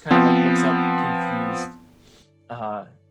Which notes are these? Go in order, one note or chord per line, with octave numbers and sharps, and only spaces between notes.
F3 B3 C4